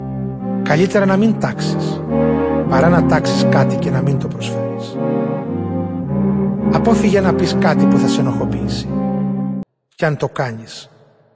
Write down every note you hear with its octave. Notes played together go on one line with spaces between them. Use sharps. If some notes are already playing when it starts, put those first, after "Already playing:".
Already playing: C2 C3 G3
A#2 G3 C4
F2 C#3 G#3
F2 D#3 G3
D#2 D#3 A#3 C#4
D#2 C#3 F3 C4
C3 G3 A#3 C#4
D#2 C#3 F3
A#2 G3 A#3 C#4
C3 D#3 G3 A#3 C#4
G2 F3 C4
D#2 C#3 G3
D#2 C#3 G#3
F2 C3 G3
C3 G3 A#3 C#4
C2 A#2 G#3
C#2 C#3 G3 C4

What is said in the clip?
Καλύτερα να μην τάξεις, παρά να τάξεις κάτι και να μην το προσφέρεις. Απόφυγε να πεις κάτι που θα σε ενοχοποιήσει. Κι αν το κάνεις,